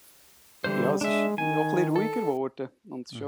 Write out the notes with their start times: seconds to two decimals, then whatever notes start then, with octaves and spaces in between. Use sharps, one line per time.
0.64 D3 E3 G3 C5
1.01 G#3 D4 E5
1.38 D#3 G#5
1.96 A4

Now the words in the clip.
ja, es ist auch ein bisschen ruhiger geworden und es ist mhm.